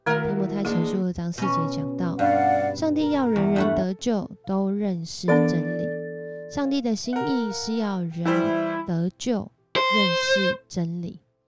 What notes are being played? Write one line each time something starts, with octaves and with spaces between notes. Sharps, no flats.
D#3 A3 E4 F#4 A#4
E2 G#3 A#3 D4
B2 C#4
G2 D5 F5 F#5
A#4
E2
G2 A3 F#5
E3 B3 D4 A4 D5 A6
A#4 F#5
E3 G3 E4 C5
C5